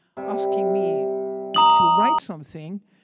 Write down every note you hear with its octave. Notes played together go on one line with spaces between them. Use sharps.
C3 G3
A#5 D#6 F#7